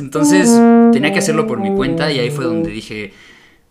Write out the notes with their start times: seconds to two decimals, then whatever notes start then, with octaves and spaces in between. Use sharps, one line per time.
0.16 D4
0.43 A#3
0.99 G3
1.27 A3
1.56 G3
1.84 E3
2.11 D3
2.40 E3